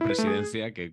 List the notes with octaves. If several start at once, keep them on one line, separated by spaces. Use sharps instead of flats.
E4
B4
A3
G#4